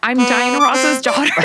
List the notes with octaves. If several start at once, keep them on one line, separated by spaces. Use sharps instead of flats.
B3
D6
C4
D5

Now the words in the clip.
I'm Diana Ross's daughter.